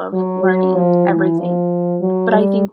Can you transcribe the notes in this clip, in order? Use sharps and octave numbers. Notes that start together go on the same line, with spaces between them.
F#3
F#3
F3
E3
F3
F#3
G3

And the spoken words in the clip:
of learning everything. But I think